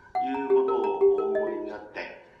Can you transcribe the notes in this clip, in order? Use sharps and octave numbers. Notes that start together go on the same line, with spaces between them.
F#5
A#5
G4
A#4
A#5
G4
A#4
D#5
F4